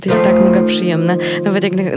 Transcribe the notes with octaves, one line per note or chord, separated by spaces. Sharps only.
D#3 F3 A3